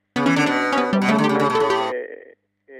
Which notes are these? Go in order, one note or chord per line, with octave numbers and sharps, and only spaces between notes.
C#3 B3
E3 C#4
D3 D4
B2 D4
C#4
B3
G3
B2
C#3 A3
D3
G4
C#3
C#3
B2
A4
A2
G4